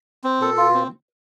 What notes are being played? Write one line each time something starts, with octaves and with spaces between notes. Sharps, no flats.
C4
A4
F4
C4